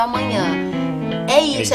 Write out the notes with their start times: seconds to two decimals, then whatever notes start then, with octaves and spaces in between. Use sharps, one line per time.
0.14 G#2 D#4
0.43 F#3 C#4
0.73 E3 C4
0.91 D#3
1.01 A3
1.11 E3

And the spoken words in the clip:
amanhã. É isso,